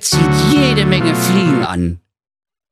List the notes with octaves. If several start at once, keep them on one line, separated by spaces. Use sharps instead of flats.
D2 D3 F#3 A3 F#4
D2 D3 F#3 A3
B2 F#3 A3 F4
B2 F#3 A3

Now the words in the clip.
zieht jede Menge Fliegen an.